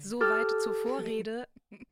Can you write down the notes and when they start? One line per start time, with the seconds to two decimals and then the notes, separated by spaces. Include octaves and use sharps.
0.20 G4 A4 F6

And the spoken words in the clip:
soweit zur Vorrede.